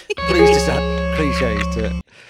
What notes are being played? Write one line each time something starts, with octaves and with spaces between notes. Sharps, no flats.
C#2 F3 C#5
G#4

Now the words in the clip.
please just add cliches to it